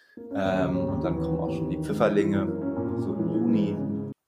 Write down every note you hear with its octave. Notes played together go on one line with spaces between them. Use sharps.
A#3
C#4
D#2
C#3
D#2
D#2
E3
B3
E3
D#2
D#3
D#3
G#2
E3
E4
F#2
A#3
C#4
A#2
A#2
G#3
E3
E3
G#2
G#3
C#3